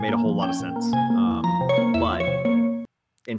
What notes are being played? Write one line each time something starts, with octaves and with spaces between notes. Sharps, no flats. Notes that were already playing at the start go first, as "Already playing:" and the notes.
Already playing: A#2 G#5
A#3
F3
C#4 G5
A#2
A#3
C3 G#5
A#3
E2
F3 A#5
C3
C#5
A#3
E2 E5
F3
C#5
C3
A#3 C#5